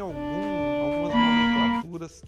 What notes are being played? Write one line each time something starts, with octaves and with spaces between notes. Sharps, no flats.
D4
A#3 B5